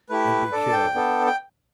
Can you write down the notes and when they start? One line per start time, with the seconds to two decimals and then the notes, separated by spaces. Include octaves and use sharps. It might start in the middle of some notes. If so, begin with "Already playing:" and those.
0.09 A3 E4 G4 B4
0.52 D4 A4 D5
0.69 A5
0.73 G5
0.95 B3 D4 A4
1.27 G5